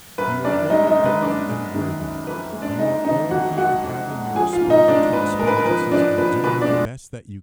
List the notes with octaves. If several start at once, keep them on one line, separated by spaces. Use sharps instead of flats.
F#2 B4
F#2 D4 D5
G#3 D#4 D#5
D#4 D#5
G#3
B4
F#2 D4 D5
G#3
D#3
F#2
F2 B4
G#3
D4 D5
G#3 D#4 D#5
D#3 D#4 D#5
F2 F#4 F#5
G#3 F#4 F#5
F2
G#3
F3 G#4 G#5
F4 F5
G#2
D#4 D#5
G#3 D4 D5
G#2 B4
G#3 A#4
B4
A#4
F3 B4
F3 D4 D5
F3 B4
B2 B4
D4 D5
G#3